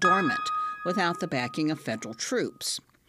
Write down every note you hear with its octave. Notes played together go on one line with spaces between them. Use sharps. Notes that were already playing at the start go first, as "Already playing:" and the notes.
D#6 G#6